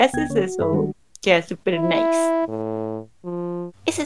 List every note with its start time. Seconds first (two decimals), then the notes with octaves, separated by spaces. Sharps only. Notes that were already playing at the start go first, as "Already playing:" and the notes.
0.13 C#2 B3 G5 G#6
0.29 D3 A#3 C#4 C#5
0.46 F#4
0.60 G2 E4 G#4 E5 B5
0.72 D#3 G3 G#3 D4 F#4
1.74 E4
2.49 A2
3.24 F3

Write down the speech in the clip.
haces, eso queda súper nice. Eso